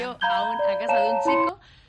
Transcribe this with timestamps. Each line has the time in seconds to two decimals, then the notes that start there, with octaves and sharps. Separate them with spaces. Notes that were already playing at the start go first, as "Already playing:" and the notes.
0.21 F5 A#5 B5 G6 G#6 G7
0.59 D5
0.88 C#5 F5 A5 A#5 E7
1.25 E4 C#5 A5 B5 C6 C#7